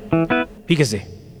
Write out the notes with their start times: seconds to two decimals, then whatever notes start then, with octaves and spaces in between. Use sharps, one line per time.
0.13 E3
0.30 B3 E4 B4